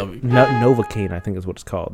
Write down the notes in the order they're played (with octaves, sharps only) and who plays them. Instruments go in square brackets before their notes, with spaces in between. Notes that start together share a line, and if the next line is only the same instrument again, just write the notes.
[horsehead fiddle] G#4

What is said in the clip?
numbing. No, Novocaine, I think is what it's called.